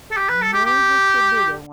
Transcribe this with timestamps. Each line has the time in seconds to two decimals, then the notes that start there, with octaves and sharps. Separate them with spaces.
0.11 A4
0.17 G4
0.29 B4
0.42 A4
0.53 G4
0.65 G4